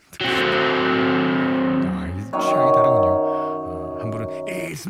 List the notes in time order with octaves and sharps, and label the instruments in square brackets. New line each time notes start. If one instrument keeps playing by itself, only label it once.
[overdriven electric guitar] F#3 C4
[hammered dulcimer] F#2 D#3 C#5